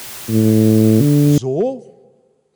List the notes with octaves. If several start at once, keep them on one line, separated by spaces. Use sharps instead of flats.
A2
D3